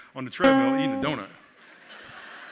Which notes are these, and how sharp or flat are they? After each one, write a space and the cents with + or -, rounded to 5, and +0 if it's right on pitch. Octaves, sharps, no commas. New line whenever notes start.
C4 +45